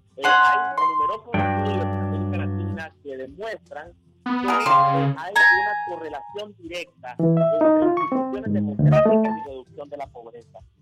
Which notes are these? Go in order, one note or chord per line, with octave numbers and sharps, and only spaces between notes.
C#4 F#5 C6
C6
G2 F#3 D4 G5
B3
G#4 A#4
C#3 G3 F5 C6
G#5 A#5
E3
E5
D#4
F4
C#6
C4
G#2
D2
D#5
A3
A5